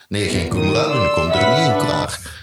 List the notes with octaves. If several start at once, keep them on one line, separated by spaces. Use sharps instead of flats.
A#1 E2
A2 D#3 D#6
D5 C6 E6
A1 C#4 B4 E5 F#5 B6
D4 B4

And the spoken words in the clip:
Nee, geen cum laude, nu komt er niet in, klaar.